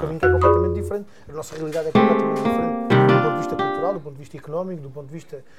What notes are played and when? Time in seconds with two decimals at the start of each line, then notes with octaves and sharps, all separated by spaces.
0.23 F2 F#4 F#6
0.42 F4 G#4 D5 B5 C#6 D#6
1.95 G#3 A3 C4 G4
2.45 A#3
2.90 C3 D#3 G3
3.09 D4 F4 D5
3.59 G4